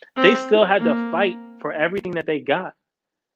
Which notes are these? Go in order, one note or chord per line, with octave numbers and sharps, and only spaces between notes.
C4
A#3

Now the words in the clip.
they still had to fight for everything that they got.